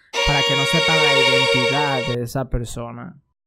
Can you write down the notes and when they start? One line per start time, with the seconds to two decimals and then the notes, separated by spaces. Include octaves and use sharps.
0.13 A#4 C#5